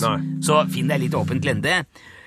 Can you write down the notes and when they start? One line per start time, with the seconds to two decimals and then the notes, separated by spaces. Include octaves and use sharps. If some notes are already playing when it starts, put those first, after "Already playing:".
Already playing: D#3 F#3
0.09 C4
0.45 F#3
0.81 D#3
1.15 G2